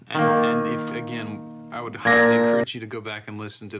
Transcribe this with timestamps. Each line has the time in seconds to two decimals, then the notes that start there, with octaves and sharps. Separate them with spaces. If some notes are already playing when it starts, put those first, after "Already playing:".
0.15 D#3 A#3
2.05 A#2 D4 G#6 A#6